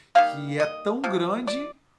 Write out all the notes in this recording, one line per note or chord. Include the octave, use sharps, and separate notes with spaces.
D#3 G3 A#3 F5
D#5
C3 F3
D5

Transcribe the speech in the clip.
que é tão grande